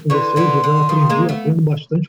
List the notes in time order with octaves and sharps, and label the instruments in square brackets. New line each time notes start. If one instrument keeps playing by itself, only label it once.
[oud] D3 E3 [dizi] C6 C#6
[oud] D3 E3
D3
D#3 F3
G#3 A#3
A3 B3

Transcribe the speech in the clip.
com vocês. Eu já aprendi, aprendo bastante